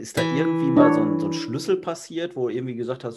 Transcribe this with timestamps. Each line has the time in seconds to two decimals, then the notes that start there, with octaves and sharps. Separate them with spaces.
0.17 E3
0.77 D4 C#5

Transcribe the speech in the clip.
Ist da irgendwie mal so ein, so ein Schlüssel passiert, wo du irgendwie gesagt hast,